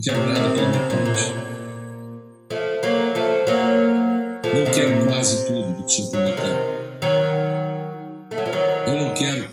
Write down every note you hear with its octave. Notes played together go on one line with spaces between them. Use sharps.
C#3
C3
C3 D#3
C#3
C3
A#2
A#2
A2
A#2
F3 A3
F#3 A#3
F3 A3
F#3 A#3
F3 A3
C3 D#3
A#2
C3
F#3
F3
C3 D#3
D#3 F#3
A3
F#3
F3
D#3 F#3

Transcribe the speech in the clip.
quero nada pela metade. Não quero quase tudo do que o Senhor prometeu. Eu não quero